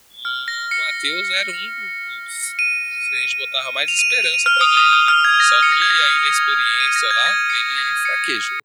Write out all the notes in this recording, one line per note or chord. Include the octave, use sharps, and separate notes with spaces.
F6
A#6
C#7
D#7
F7
D#7
D#7
F7
D#7
F6
D#6
D#6
D#6
F6
G#6
A#6
C#7
A#6
G#6
A#6
D#7
A#6
G#6
A#6
C#7
A#6
C#7
C#7